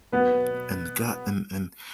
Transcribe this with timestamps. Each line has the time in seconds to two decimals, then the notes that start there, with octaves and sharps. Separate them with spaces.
0.12 F#3 B3 B4
0.32 B2
0.50 B2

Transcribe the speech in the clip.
and the god and, and,